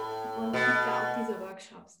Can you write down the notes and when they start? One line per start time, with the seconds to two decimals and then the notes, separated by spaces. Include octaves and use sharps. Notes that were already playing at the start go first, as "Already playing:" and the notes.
Already playing: A2
0.53 B2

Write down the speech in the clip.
und gibt da auch diese Workshops.